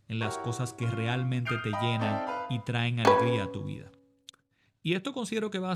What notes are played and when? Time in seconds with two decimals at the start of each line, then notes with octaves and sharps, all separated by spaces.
0.21 E4 F#4 G4 A#4 C#5
0.78 C#4 F4
1.45 D#6 F6 G6 C7 D7 F7
1.73 D#5 G5 B5
1.99 C4 D#4 A4 D5 E5 G5
2.27 B4 F5 B5
3.05 C#4 B4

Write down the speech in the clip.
en las cosas que realmente te llenan y traen alegría a tu vida. Y esto considero que va